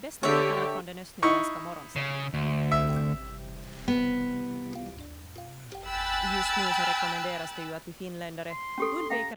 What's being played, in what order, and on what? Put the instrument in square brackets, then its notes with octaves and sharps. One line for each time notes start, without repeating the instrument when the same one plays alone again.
[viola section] D3 G4 [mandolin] C#5 E5
[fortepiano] D#4 E4 C#6
[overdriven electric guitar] C#3
D2
[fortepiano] E5
[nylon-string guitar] B3
[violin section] G5 G#5 B5 E6 F#6 A6
[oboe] C6
[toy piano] C#4 G4 A4
[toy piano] F5 G5 [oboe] A#5